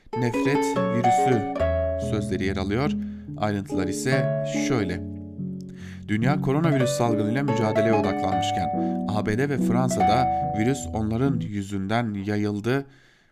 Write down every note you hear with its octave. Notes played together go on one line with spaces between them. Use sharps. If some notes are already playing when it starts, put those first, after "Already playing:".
A4
C#4 G#4 B4
B4
A4
F#3 A4 C#5
D5 F#5
C#4 G#4
D5 F#5
D5
E2 C#5 E5
B2 G#3
E2
B2 G#3
D3
A3 D4 G#4
D3 C#5 E5
A3 D4 G#4
F#2
C#3 F#3
F#2
C#3 F#3
C#3 D5
E5
B4 D5
G#3 D4 G#4
C#3 A4 C#5
C#5 E5
G#3 D4 G#4 G#5
D5 F#5
G#2 D5 F#5
F#3 B3 E4
G#2
F#3 B3 E4
E5
E2 D5 F#5
C#3 E3 B3
E2
C#3 E3 B3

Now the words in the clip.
nefret virüsü sözleri yer alıyor. Ayrıntılar ise şöyle. Dünya koronavirüs salgınıyla mücadeleye odaklanmışken ABD ve Fransa'da virüs onların yüzünden yayıldı